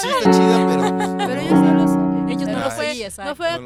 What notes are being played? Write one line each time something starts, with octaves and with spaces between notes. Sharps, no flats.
F#3 C#4 F#4 A4
D#3 F#3 C#4